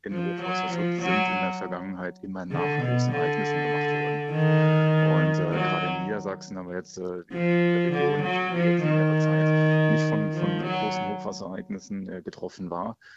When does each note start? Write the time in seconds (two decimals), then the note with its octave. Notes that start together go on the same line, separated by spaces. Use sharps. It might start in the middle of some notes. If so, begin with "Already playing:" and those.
0.11 F3
0.42 F#3
0.72 F3
1.02 F#3
2.52 D3
2.82 B2
3.12 D3
4.32 D#3
5.52 F#3
7.33 F3
7.93 D3
8.23 F#3
8.53 F3
8.83 D#3
10.34 F3
10.63 F#3